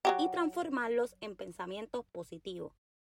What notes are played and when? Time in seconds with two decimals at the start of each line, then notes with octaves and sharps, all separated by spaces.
0.05 F#3 F#4 G4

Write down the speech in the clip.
y transformarlos en pensamientos positivos.